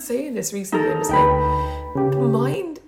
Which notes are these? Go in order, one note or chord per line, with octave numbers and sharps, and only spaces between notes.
D#4 A4 A#4
D2 D#4 B4 G5 B5
C#3 G4